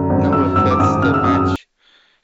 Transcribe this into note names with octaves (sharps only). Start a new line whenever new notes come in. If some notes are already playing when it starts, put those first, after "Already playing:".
Already playing: F#2 D3
G#1
F#2 E6
G#1 E6
D6
G#1 D#6
C#3 F6
E6
F#2 D#6
E6